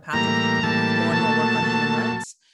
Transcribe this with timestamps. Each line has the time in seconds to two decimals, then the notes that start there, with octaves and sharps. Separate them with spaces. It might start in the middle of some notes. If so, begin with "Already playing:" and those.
0.13 A2 E3 G3 A#3 A#5
0.63 A2 E3 G3 A#3 A5
1.12 A#2 F#3 A3 A5
1.62 A#2 F#3 A3